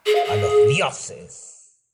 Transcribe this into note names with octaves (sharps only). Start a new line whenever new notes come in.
G#4
F5
G#4